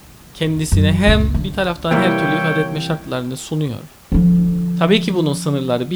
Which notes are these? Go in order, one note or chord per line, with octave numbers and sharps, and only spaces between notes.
F#2
C#2 A#2
D3
C3 E3 G3 A#3 E4 C#5 G5
D3 F3